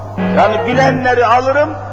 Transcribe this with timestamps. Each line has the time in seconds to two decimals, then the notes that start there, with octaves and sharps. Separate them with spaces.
0.18 F#3 A3 G#4 B4 D#5
0.40 C5 E5 G#5
0.58 A#4
0.72 D3 D#3 A#3 C4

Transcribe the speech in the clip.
Yani bilenleri alırım,